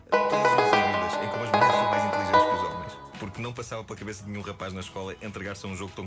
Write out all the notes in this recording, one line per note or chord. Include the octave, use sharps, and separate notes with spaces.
G#3 B4
G#3 G#4
B4
B3
G#4
G#3 G4
G#3
D4
D4
G#3 G#4
B4
G#3 G#4
D4
D4
D#4 B4